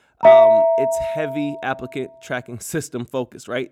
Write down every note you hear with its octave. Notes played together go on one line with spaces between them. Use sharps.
E5 A#5